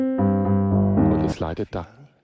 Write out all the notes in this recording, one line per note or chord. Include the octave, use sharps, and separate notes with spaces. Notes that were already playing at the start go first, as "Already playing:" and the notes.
Already playing: C4
G2
G2
G1
D#2